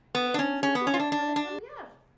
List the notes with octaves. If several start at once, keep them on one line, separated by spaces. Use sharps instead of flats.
B3
D4
C#4
C#4
B3
C#4
F4
D4
D4
D4